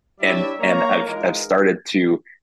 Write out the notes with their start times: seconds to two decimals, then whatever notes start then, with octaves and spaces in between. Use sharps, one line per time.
0.20 G3 D4 E4 C#5 D5 E5
0.60 A#3 C#5 A#5
1.06 E3 G#3 D#4 F4 A#4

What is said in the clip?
And and i've i've started to